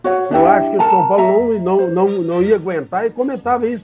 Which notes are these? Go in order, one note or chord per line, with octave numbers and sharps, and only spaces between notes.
F#4 C#5 F#5
D4 E4 G4 E5
A#4 A5 A#5
E5 A#5
C5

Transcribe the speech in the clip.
Eu acho que o São Paulo não, não, não, não ia aguentar e comentava isso